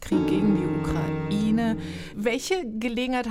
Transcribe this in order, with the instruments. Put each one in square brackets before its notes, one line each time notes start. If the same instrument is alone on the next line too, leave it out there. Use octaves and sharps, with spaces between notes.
[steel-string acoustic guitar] F2 C#4 [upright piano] D3 F#3 [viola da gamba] D#3 [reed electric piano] D#4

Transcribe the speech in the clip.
Krieg gegen die Ukraine. Welche Gelegenheit